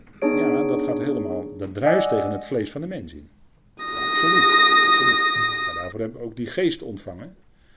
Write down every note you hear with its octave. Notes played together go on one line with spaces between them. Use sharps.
B3 D4 D#4 G#4 C#5 D7
D5 D#5 F#5 G#5 E6
D#6 A#6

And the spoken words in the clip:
ja, dat gaat helemaal, dat druist tegen het vlees van de mens in. Absoluut, absoluut. Maar daarvoor hebben we ook die geest ontvangen.